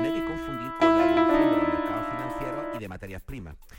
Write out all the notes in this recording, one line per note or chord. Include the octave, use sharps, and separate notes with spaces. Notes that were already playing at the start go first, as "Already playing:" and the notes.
Already playing: E4
E4
F4
E4
D4
D#4